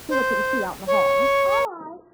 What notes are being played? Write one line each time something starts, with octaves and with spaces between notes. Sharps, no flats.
C5
C#5